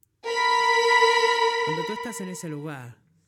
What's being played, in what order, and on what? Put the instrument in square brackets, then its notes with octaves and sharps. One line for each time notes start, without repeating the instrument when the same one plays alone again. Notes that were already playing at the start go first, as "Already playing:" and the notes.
[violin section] A#4 B5 B6